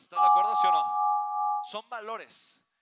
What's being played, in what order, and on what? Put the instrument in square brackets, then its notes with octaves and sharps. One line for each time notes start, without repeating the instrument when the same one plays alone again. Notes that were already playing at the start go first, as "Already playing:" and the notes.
[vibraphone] F#5 G#5 D6